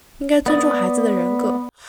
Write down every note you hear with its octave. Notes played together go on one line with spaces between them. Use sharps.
B3 D5 D#6